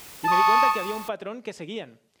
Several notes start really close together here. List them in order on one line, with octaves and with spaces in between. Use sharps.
A5 D#6 C#6